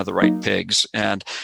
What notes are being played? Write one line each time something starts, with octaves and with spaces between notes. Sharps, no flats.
F#3 A#3 D#4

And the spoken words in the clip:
of the right pigs, and